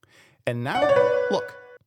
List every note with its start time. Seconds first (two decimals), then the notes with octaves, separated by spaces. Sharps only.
0.75 F#5
0.82 D5
0.89 C#5
0.96 B4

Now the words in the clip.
And now, look,